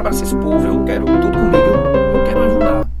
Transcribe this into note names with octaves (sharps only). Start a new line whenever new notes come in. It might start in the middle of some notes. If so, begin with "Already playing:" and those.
Already playing: F4
G3
G3
C3 E4
G3
C3
E4
E3 F4
E2 F4
E2 C5
C#3 C#5
C#5
G3 C5
G3 C5
G#2 C5
G#2
E5
C#5